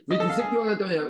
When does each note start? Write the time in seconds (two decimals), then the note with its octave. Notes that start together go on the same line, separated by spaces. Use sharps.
0.11 D#5
0.20 A4
0.30 F5
0.39 G#4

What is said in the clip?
Mais tu sais que tu es un intermédiaire.